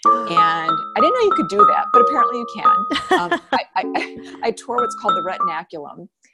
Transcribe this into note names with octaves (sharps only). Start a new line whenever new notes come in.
E4 A4 C#5 D6
D#6
E6
D#6
E6
D#6
E6
F4 A#4 C#5 D#6
D6
D#6
C#4 F#4 A4
E6
E6
D6